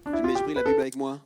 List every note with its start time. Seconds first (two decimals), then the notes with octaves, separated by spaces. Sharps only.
0.06 D4
0.13 E4
0.24 F4
0.35 G4
0.56 B4
0.66 A4